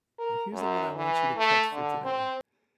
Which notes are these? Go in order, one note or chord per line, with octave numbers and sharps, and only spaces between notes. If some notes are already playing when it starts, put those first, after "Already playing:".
A#4
F#2
E3
A3
D3
C4